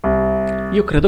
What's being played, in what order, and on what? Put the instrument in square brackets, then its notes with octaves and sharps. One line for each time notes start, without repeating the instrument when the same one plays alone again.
[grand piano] C2